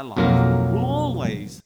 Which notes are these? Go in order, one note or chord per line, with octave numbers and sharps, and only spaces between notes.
B1 F2 F#3 A#3 A#4 A#5